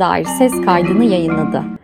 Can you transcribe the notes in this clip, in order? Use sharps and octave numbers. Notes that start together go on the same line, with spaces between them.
F#3 C4 G#5
F#3 F4
E3 F#3 A#3 C#5
B3 E4 G4 C#5
F#3 A3 D#4